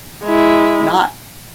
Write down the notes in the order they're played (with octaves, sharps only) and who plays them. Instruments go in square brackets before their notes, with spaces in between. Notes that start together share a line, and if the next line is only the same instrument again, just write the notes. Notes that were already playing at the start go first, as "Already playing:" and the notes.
[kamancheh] G#3 E4